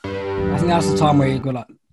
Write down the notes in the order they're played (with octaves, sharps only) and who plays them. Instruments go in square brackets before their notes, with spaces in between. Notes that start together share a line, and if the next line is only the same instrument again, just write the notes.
[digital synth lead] G2
[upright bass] D#2 F#3